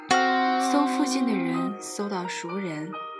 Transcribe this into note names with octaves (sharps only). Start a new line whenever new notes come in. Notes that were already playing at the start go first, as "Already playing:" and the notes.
C4 F#4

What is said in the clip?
搜附近的人，搜到熟人，